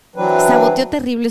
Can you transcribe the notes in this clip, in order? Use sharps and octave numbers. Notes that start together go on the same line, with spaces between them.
E3 F#3 C4 D4 B4